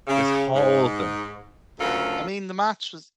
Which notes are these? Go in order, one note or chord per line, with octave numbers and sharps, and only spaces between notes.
C#3
G#2
D2 C#3 F#3 F4 A4 A#4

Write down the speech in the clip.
This whole thing. Uh, I mean, the match was.